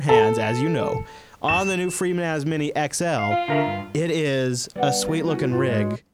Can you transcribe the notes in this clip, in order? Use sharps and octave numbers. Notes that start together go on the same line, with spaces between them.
A4
E7
F5
F4
D3 A#4 E5
G2
G3 B3 D4 B4 D5 F#5 G5
F4 A#4
E4 F#4 G#5
G#2 F4 B4 C5
G#3 F#4 C#5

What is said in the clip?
hands, as you know, on the new FreeNAS Mini XL. It is a sweet looking rig.